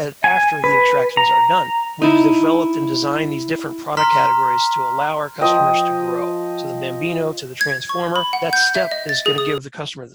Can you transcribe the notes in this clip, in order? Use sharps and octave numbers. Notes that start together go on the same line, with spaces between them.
G#5
B4
A#5
D#4 E4
A#5 C6 F6 B6
F3 C5 D#5 G5
G#6
C#6
B5
F#5
G6
E5
D#5
A6
G#4
D#6